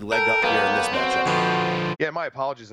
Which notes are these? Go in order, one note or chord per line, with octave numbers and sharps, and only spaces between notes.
A4 A#4 G5
B1 A#3 B3
C4 F#4 C5
F2 D3 F3 B3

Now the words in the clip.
leg up here in this matchup. Yeah, my apologies.